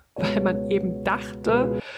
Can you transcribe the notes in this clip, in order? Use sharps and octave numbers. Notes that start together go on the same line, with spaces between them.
C#2 B2 G#3 B3 A4 C#5
C#2 B2 G#3 G#4 B4
F4 G#4